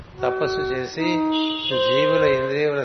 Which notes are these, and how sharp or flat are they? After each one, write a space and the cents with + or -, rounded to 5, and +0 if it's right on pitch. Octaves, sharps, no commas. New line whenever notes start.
F#4 +40
D#4 +15
C5 -5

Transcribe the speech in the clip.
తపస్సు చేసి జీవుల ఇంద్రియముల